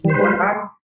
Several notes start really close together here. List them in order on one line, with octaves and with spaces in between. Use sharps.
G3 C5 B4 G#3 F4